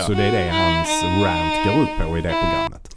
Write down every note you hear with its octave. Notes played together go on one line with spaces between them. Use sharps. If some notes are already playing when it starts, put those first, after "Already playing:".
F#4
E4
D#4
E4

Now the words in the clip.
så det är det hans rant går ut på i det programmet.